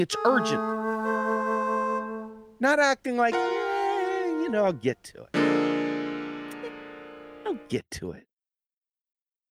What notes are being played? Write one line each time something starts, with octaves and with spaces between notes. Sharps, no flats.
G#4 A4
A3
C5
F4 A#4 F#5
D3 F3 G#3 A#3 A4